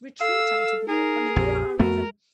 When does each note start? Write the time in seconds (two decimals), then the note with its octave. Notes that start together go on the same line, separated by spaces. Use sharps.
0.21 A4 F5 E6
0.88 D#4 G#4 A#4
1.36 A#1 F2 G4
1.79 F2 A3 B3 F#4 A#4